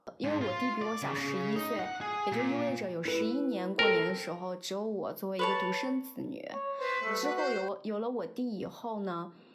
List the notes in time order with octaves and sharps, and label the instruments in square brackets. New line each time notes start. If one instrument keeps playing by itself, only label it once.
[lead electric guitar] G#2
F4
D5
C#3
C#3
D#4
F#5
G#4
A#2
[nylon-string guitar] E4 B4
[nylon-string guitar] C4 A4 [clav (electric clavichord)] A#4
[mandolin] B4 C#5 A5
[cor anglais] C#5
[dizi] B4 [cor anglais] C5
[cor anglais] A3
[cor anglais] F#4 [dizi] B4
[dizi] C5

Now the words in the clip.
因为我弟比我小十一岁，也就意味着有十一年过年的时候只有我作为一个独生子女。之后有有了我弟以后呢？